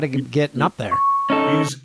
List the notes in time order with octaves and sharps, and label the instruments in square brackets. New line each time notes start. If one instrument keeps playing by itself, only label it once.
[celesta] C#6
[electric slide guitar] C#4 D#4 A4